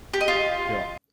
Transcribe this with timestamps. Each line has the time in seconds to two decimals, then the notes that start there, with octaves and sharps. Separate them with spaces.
0.14 G4
0.21 D#5
0.28 F4